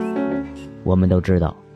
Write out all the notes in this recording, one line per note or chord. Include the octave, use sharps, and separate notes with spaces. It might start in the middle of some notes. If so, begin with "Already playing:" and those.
Already playing: F#3 A3
C#4
C#4